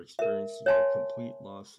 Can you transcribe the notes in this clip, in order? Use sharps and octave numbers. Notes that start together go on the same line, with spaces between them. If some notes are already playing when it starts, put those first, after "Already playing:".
A#4 E5
C#5 E5 G#5 A5 C6